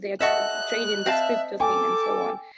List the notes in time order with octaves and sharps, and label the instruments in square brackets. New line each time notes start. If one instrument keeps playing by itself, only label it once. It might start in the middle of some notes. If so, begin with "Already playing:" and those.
[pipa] F#4 A4 E5 [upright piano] D#5 [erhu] F#6
[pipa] C4 F5 A5 [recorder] E5
[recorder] A4 [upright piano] G5 G#5 [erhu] D6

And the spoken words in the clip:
they're tr- trading this crypto thing and so on.